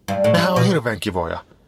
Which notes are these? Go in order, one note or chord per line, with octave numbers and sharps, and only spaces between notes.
G2
A2
G2
B2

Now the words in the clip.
Nehän on hirveän kivoja.